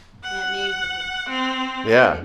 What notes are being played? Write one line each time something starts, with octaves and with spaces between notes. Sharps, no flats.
F#5
C4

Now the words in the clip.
Yeah, names as well. Yeah.